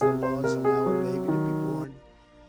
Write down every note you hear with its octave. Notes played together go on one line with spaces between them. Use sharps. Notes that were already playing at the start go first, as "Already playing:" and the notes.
C3 G#4
C5
C3 A#4
G#4
F#3
D#3